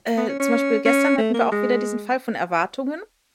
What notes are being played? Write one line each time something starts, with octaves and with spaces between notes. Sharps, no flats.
B3
C#4
C#4
C#4
A3
A#3
G#3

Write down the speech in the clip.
Äh, zum Beispiel gestern hatten wir auch wieder diesen Fall von Erwartungen.